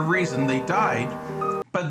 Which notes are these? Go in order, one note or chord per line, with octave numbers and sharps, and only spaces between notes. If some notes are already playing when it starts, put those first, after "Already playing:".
Already playing: D#2 D#5
D#3 G3 B3 D#5
D#2 A5
D#3 G3 B3
D#2
D#3 G3
D#6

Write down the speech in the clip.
reason they died but